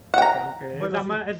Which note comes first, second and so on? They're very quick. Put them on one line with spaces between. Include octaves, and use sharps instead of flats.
F#5 G5 A#5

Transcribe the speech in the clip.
Porque aunque Bueno, es, sí.